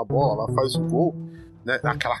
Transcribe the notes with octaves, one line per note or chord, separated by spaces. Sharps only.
C#3
D3
B2
E3
D3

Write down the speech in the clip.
a bola, lá faz o gol. Né, aquela